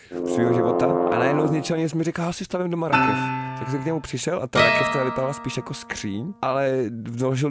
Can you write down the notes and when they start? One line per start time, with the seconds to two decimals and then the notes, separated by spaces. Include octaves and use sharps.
0.12 G#1 F2
2.92 C3 A5 E6 F#6 D#7
4.55 A#3 D#5 E5